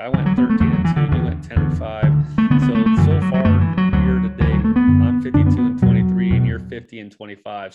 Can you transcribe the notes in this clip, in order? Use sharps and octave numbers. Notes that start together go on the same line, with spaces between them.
E2 D3 E3
F#3
B3
A3
E2 D3 A3
F#3
E3
D3
E2 D3
E2 D3
D2 D3 E3
A3
D2 D3 B3
B3
A3
A3
F#2 D3 E3
D3
F#3
F#3
F#2 D3 A3
E3
F#3
D2 D3 F#3
D2 D3 E3
F#3
A3
B3
F#2 D3
F#2 D3 D4
B3
B3
E2 B2 F#3
E2 B2